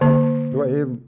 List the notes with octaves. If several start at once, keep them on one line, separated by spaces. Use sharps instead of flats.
D3 A#3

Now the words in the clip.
حاجة اللي هو إيه آه،